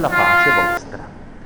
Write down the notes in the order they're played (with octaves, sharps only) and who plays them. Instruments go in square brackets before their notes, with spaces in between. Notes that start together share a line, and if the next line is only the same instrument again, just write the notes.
[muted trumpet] F4